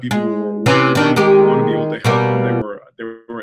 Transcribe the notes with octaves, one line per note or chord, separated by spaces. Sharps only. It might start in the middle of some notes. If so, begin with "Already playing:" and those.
G#3
C3 E3 C#4
D#3 D4
D#3 G#3 G4
B2 G3 A#3